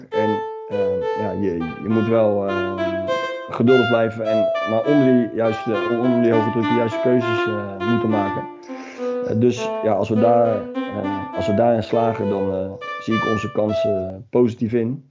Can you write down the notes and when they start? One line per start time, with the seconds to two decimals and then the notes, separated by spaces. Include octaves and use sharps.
0.13 A4
0.72 B4
1.02 A4
1.60 G4
1.90 F4
2.48 F4
2.78 E4
3.08 C5
3.67 F5
4.26 E5
4.55 D5
4.85 E4
5.44 G4
5.74 F4
6.04 E4
6.32 D4
6.62 D4
6.92 E4
7.21 F4
7.80 F4
8.10 D4
8.68 C4
8.98 B3
9.57 A3
10.16 B3
10.45 B3
10.75 C4
11.04 D4
11.33 E4
11.93 A4
12.22 B4
12.81 D5
13.11 D5
13.69 E5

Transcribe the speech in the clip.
En uh, ja, je, je moet wel uh, geduldig blijven, en, maar onder die, juiste, onder die hoge druk de juiste keuzes moeten maken. dus ja, als we, daar, als we daarin slagen, dan zie ik onze kansen positief in.